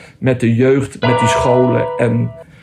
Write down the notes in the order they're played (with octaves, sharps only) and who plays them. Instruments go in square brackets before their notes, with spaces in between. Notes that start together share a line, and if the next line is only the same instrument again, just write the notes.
[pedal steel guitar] B4 E5 A#5 B5 D6